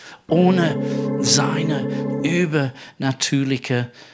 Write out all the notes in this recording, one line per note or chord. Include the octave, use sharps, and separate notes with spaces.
C#3 G#3 B3 C#4 A4 C5